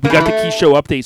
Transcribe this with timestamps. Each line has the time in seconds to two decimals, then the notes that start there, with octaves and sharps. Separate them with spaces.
0.05 A#3
0.10 C#3
0.15 B2
0.20 E3
0.26 A3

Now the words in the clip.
we got the key show update.